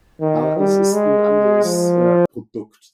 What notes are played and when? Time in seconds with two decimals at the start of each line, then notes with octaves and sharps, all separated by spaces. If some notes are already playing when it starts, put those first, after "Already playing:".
0.21 D#3
0.57 G3
0.94 G#3
1.65 F3